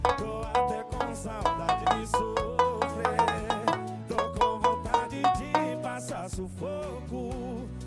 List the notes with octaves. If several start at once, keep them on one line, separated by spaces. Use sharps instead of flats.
B3
C#4
B3
C#4
E4
F#4
F#4
G#4
B4
C#5
B4
C#4
B3
A#4
G#4
G#4
E4
F#4
C#5
B4
B4
A#4
F#4
D#4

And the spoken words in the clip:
Tô até com saudade de sofrer. Tô com vontade de passar sufoco.